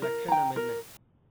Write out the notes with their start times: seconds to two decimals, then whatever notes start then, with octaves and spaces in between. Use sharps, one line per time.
0.02 A#4
0.28 G5 A#5
0.56 A#4